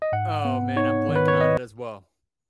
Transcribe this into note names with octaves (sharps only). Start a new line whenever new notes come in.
D#5
G#2 F#5
B3
D#4 C#5
D#3
B4
C#5
D#5